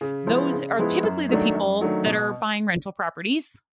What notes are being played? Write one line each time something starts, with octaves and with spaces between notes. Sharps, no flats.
C#3
F3 G#3 B3 E4
C#3
F3 G#3 B3 E4
F#2
D#3 F#3 A3 D4
F#2
D#3 F#3 A3 D4
B2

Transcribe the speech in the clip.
those are typically the people that are buying rental properties.